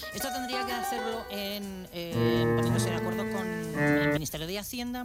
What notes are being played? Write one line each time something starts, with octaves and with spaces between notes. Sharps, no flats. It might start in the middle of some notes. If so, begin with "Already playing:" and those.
D#5
F#5
G4
F#4
G5
B4
A#2
A3
D3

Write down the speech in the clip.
Esto tendría que hacerlo en, eh, poniéndose de acuerdo con el Ministerio de Hacienda.